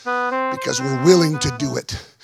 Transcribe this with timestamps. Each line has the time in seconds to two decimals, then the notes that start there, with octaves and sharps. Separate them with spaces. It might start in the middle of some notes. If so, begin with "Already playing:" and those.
0.06 B3 B4
0.31 C4 C5
0.56 C5
0.68 B4
0.78 C4 C5
1.33 B3 B4
1.59 A3